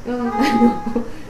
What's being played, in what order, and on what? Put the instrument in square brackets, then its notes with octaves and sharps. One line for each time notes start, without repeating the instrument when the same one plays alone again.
[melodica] B3
G4
G#4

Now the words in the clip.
うんあの